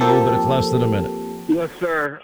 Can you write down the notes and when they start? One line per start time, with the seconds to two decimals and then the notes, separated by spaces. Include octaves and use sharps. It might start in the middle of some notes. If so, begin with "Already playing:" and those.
0.01 F3 A#3 C4 G4 A4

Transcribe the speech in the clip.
you, but it's less than a minute. Yes, sir.